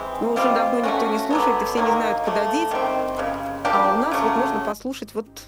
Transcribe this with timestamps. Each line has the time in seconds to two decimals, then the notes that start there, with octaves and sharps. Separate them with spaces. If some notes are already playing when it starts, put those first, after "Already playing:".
Already playing: E3 G#3 C4
0.36 B2 G3 C4 F4
0.83 A3 C#4 F#4
1.30 D3 F#3 B3
1.77 D#3 F#3 A#3
2.24 D3 F3 A3
2.71 D#3 G3 C4
3.18 C#3 F3 G#3
3.65 F3 A#3 D4 G4
4.11 C#3 F#3 A3